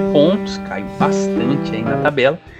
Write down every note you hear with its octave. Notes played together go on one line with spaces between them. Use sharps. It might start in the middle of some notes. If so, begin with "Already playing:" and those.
Already playing: G3
G3
E3
C#3